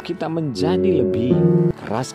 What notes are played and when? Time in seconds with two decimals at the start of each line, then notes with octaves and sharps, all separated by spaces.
0.56 F#2
1.30 D#3 F3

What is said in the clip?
kita menjadi lebih keras